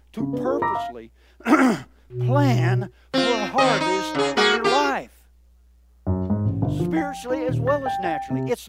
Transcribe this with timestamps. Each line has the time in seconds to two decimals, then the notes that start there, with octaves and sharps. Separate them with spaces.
0.20 C#3
0.33 B3 D4
0.45 F4 G#4 A#4
0.62 A#5 B5 D6 E6 A#6
0.75 F5
2.12 B2
3.14 C4 F4
3.58 D#3 C4 D#5
3.81 D#4
4.15 C#3 G#4
4.37 A#3 F#4 G#4
4.64 F4 G4
6.07 F#2
6.30 G#2
6.45 A1
6.62 G1
6.80 F3
6.97 G5
7.30 D#4
7.48 D#1
7.67 A6
7.86 G5
8.04 G5
8.30 C3